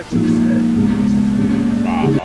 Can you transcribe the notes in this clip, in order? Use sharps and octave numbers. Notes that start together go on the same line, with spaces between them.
A#2 F3 G#3 D#4
C#2 B2 G#3
A#2 G#3 C#4
C#3 G#3 D#4